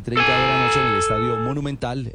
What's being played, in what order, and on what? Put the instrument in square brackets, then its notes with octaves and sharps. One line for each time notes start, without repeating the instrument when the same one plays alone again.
[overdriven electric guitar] A4 G#5